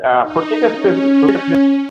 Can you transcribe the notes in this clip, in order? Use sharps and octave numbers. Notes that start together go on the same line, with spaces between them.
D#4
C#4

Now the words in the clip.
Ah, por que, que as pessoas